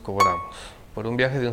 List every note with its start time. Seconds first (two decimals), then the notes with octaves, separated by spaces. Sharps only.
0.20 C#6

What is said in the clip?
cobramos por un viaje de un